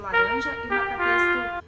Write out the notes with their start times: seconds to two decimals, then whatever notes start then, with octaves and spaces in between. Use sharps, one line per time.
0.13 A#4
0.71 G4
0.99 F4